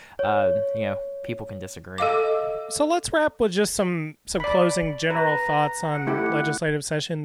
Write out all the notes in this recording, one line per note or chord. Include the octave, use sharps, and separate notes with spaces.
C#5
A4 D#5 F5 D6
D5 B5
B4 A#5
F#5
A3 E4 G4